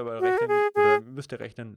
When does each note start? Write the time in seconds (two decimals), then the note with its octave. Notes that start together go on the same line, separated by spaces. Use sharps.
0.20 F#4
0.38 A#4
0.48 G#4
0.75 G#4